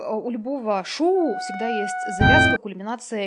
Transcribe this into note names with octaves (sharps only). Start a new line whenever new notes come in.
F#5
F2 A2 D#5 G5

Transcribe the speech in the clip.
у любого шоу всегда есть завязка, кульминация